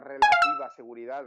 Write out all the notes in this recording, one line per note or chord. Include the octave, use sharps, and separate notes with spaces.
G#5
F5
E6